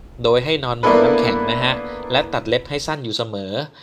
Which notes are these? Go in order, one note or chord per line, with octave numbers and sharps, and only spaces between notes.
A#3 B3 D4 E4 A4 B4